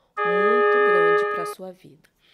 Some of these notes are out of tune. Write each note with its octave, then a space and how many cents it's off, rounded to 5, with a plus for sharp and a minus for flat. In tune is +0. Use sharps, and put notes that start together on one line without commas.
G#4 +0 D5 +30